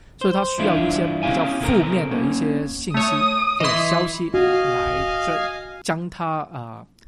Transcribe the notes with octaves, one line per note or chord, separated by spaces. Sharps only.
C5
G2 E3 D4 E4 F4
B3 C#4 E4 G4 F5 G#5
C3 B3 E4 A4 A#4 A#5
A#3 C#4
A3 C#5 D#6
E3 E4 D#5 C6
F#4 D#5 F5 G#5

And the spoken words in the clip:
所以它需要一些比较负面的一些信息或者消息来追将它啊、